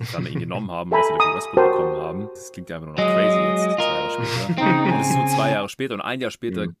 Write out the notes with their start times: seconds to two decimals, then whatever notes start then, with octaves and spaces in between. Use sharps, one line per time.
0.91 G4 A4 E5 G#5 A#5 B5
1.20 A#5 D#6
1.57 F#4 G4 A#4 C5 G5 A5
2.98 F#3 G#3 D#5
3.78 F4 A#4
4.58 C#3 C4 D#4
4.89 G#5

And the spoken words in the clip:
dann ihn genommen haben und dass sie dafür Westbrook bekommen haben. Das klingt ja einfach nur noch crazy jetzt, zwei Jahre später. und es ist nur zwei Jahre später und ein Jahr später mhm.